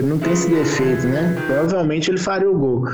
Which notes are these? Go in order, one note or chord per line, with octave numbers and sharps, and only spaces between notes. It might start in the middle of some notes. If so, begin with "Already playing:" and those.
C#3 F4 G#4 B4 E5
D3
C#3
D3
E3
E3
D#3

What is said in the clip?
ele não tem esse defeito, né? Provavelmente ele faria o gol.